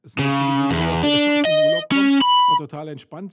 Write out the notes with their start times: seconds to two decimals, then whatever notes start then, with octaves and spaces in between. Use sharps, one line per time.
0.19 C#3
0.71 E2
1.03 D4
1.45 D#5
1.92 C#4
2.21 B5